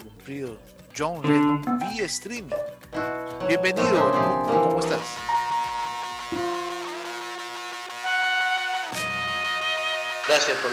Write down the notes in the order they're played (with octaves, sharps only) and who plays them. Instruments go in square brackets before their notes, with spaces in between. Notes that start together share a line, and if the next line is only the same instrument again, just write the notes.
[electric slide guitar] D3
[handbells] B3
G5
B6
D5
[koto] B2 E4 F#4
F#3
F3 A3 A#3 C4
C#3 G#3 C4 D4 E5
C3 F3 G4 G#4 D5
E3 F3 G3 A#3
[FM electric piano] A#5
[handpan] F4
[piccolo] F#5
D#5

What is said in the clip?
cumplido John Lennon vía streaming. Bienvenido Edmundo, ¿cómo estás? Gracias por